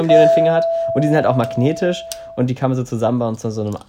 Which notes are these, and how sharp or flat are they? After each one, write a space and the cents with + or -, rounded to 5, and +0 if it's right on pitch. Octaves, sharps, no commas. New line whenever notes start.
E5 +15